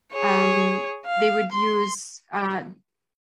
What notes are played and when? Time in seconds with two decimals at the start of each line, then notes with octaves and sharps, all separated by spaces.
0.13 G#4 C#5
1.06 F5
1.52 C6